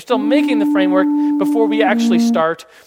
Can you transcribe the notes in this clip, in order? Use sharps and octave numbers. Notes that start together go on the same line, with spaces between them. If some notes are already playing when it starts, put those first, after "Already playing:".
C4
D4
A#3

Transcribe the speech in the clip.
still making the framework before we actually start.